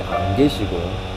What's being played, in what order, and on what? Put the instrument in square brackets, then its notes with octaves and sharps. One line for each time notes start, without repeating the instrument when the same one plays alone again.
[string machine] A#2 G3 D4 [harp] D5 F5